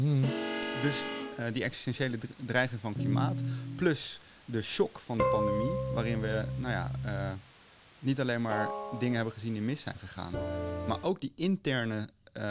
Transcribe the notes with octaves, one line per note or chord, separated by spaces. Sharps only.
A#3 C#4 E4 G#4 D5
B2 E3 C#4
C2 C5
G#3 C#5 F5
F2 A2 D4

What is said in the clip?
Mhm. Dus uh, die existentiële dreiging van klimaat, plus de shock van de pandemie, waarin we, nou ja, uh, niet alleen maar dingen hebben gezien die mis zijn gegaan, maar ook die interne